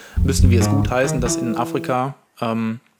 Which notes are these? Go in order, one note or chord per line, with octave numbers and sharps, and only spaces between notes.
F2
F#2
G#2
D3
D#3
D#3
E3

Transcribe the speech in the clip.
müssten wir es gut heißen, dass in Afrika ähm,